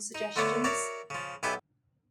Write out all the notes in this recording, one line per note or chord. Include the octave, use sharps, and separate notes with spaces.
D#4
D3 F3 A3 B3 C#5 D5
F#4 A#4 C#5 D5 E5
C#3 F3
B1 B3 G4 E5 G#5 B5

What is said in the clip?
suggestions?